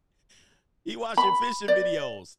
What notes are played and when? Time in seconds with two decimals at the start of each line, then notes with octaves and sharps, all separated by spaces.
1.17 B5
1.68 D5